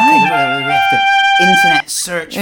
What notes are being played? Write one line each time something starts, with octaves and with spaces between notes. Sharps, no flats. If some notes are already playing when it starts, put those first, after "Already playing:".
Already playing: A5
G5
F5
G5